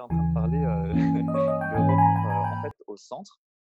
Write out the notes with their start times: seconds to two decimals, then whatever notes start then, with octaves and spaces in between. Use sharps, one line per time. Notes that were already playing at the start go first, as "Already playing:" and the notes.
0.10 D#2 C#3 E3 G#5
0.92 G2 E3 A#3 C#4
1.28 D#5
1.34 C#5
1.48 D#5
1.61 G5
1.74 G#2 E3 A#3 C#4 G#5
1.89 B5
1.98 G#5
2.02 A#5
2.16 G#5
2.30 G#5
2.44 G5